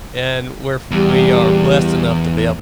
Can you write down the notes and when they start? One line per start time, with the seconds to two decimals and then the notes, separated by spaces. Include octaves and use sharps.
0.91 E2 G3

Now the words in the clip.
and we're we are blessed enough to be able